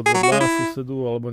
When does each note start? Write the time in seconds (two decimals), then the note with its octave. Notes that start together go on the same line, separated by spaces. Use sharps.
0.06 G#4
0.14 F#3
0.23 F#4
0.32 G#3
0.41 E4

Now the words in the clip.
odvedla susedu alebo